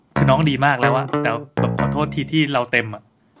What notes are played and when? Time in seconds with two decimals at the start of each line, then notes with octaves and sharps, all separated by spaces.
0.16 C#2
0.83 C#3
1.13 D3
1.57 A#1
1.79 C#2